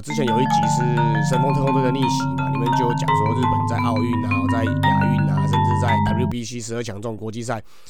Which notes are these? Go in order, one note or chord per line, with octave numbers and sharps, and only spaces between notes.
A3
D3 A5
F3 G#5
D3 A5
D3
D3 A#5
F3
C#3 A5
C4
C4 A5
C#3
C4 A#5
C#3
C#3 A5
C4
A#5
D#3 A5
D#3
G#2 A#5
B3
G#2 A5
G#2
B3
B3
G2
C4
G2
D3
G3 A#5
D3
D3
G2
G2 A5
G2
G#3 A#5
E3